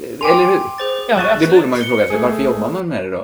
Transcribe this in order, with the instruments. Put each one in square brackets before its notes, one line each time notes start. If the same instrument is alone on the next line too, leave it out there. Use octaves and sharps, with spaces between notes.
[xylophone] G5 G#5 F7 [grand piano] C6 D6
[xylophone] G#4 C5 A6
[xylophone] C#6 E7 [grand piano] F#6 A6 D#7
[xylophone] C#7 G7
[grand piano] A3 G#4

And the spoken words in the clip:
eller hur? Ja, det borde man ju fråga sig, varför jobbar man med det då?